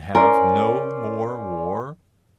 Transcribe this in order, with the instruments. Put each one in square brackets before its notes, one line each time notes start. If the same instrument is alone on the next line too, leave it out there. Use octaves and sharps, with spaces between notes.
[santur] C#4 C5 D5 [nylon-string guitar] A#4